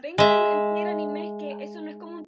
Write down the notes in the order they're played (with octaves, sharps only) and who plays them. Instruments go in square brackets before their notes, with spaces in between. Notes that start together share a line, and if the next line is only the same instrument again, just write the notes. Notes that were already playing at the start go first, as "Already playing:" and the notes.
[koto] G#3 E5